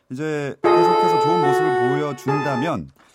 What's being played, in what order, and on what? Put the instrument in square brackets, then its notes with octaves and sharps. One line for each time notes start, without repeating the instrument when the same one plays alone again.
[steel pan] F4 G#4 D#5 [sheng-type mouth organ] A4
[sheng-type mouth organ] F#4
[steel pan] G#4 [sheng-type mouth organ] A5